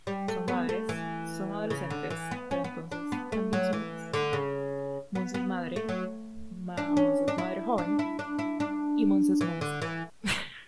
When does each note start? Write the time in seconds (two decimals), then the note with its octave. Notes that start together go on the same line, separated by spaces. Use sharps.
0.07 G3
0.28 A3
0.48 B3
0.69 A3
0.89 E3
1.70 C#3
1.90 D3
2.10 E3
2.31 B3
2.51 C#4
2.64 B3
2.92 D4
3.12 B3
3.32 A3
3.53 F#3
3.73 E3
4.14 D3
4.33 C#3
5.15 B3
5.34 B3
5.76 A3
5.89 F#3
6.77 D4
6.97 C#4
7.28 D4
7.38 E4
7.78 D4
7.99 E4
8.19 D4
8.39 E4
8.60 D4
9.41 E3
9.61 D3
9.82 E3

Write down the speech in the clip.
son madres, son adolescentes, pero entonces también son ellas. Monse es madre, Ma Monse es madre joven, y Monse es Monse.